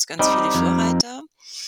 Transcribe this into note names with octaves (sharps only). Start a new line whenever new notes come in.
G3 C4 D#4
F2